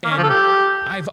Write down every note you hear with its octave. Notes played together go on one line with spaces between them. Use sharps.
A#3
C#4
F3
A4
G4